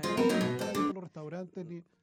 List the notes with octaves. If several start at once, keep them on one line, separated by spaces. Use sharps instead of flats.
G#3 C4 F4
B3 C4 A#4
F#3 A#3 D#4 F#4
B2
C4 A4
D3